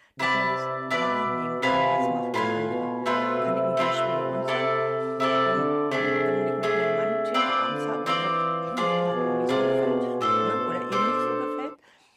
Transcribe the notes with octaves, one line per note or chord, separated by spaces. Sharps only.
C3 E4 B4 D5 A5
B2 E4 B4 D5 A5
B2
C3 F4 B4 F5 G#5
B2
A2 F4 B4 F5 G#5
B2
B2 A3 C4 F4 B4
C3
A3 C4 F4 B4
E4 A4 D5 A5
C3 E4 A4 D5 A5
D3
C3 A3 D4 G#4
A3 D4 G#4
C4 F4 B4 D5
D3
E3 C4 F4 B4 D5
F3 F4 G#4 D5
B2
C3 F4 G#4 D5
B2
A2 D4 A4 C5
B2
B2 D4 A4 C5